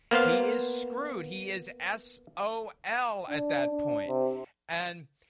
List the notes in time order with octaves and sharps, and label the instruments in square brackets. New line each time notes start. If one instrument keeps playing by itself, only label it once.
[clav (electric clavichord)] A#3 B3 C5 F5
[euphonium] D4
D4
C3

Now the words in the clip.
He is screwed. He is SOL at that point. And